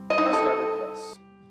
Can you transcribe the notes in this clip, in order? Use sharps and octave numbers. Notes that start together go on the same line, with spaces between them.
D#5
D#4
C4
A4